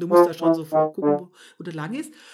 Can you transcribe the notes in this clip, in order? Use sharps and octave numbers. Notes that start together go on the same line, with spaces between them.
F3
E3
D#3
D3